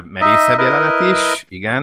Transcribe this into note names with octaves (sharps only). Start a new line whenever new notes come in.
D#4 D#5 E5
E4 A#4 B4 D#5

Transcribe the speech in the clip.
merészebb jelenet is, igen,